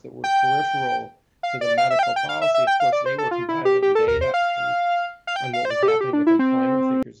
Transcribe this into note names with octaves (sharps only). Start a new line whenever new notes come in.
G5
F5
D5
F5
E5
G5
F5
G5
F5
E5
E5
G5
F5
D5
C5
A4
F4
E4
G4
G4
A4
A#4
C5
F5
F5
G5
F5
C5
D5
G4
A4
G4
D4
E4
C4